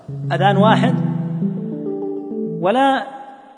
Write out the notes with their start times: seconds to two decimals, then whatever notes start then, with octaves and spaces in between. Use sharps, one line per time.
0.08 C#3
0.24 C#3
0.39 C#3
0.54 F#3
0.68 B3
0.83 E3
0.98 E3
1.12 E3
1.27 E3
1.42 G3
1.57 A3
1.72 D4
1.86 G4
2.02 G4
2.17 G4
2.31 A3
2.46 E3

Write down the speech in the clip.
أذان واحد ولا